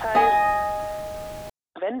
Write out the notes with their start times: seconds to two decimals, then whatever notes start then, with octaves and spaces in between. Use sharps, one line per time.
0.15 D#5 G#5